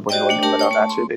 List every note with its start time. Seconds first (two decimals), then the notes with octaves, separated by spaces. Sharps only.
0.09 F#4 G4 C5 D5 D#5 G5
0.29 A3 D4 G5
0.43 D4 G4 A#4 A5
0.59 C#5 G5 C#6
0.71 A3 A5
0.90 C6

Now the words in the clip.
bonyolódjon bele a Darts VB